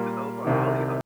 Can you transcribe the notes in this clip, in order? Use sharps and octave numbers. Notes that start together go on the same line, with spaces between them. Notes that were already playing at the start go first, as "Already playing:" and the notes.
Already playing: A#2 G3 A#3
C2 C3 D#3